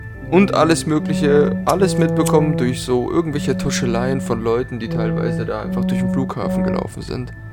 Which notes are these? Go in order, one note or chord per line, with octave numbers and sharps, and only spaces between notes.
C3
F#3
E3
F#3
E3
F#3
F#3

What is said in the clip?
und alles Mögliche, alles mitbekommen durch so irgendwelche Tuscheleien von Leuten, die teilweise da einfach durch den Flughafen gelaufen sind.